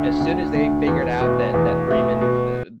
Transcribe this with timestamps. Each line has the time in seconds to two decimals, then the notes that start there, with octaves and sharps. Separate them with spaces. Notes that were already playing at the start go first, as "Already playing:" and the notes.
Already playing: D2 D3 A3
0.20 D2
0.54 D3 A3
0.87 E2
1.20 B2 A3
1.54 E2
1.87 B2 A3
2.21 B2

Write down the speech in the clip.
As soon as they figured out that that Freeman,